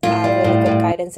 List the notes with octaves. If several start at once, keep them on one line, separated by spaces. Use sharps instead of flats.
A2 F4
G3
A2
A2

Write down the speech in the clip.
uh, really good guidance